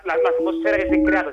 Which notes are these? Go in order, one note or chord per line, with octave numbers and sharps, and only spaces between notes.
B4
E4
C#5
D#4
F#6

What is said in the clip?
la, l'atmosfera che si è creata,